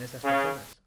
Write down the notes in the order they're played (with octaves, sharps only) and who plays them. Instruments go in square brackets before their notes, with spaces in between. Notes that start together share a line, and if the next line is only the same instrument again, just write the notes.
[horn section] C#3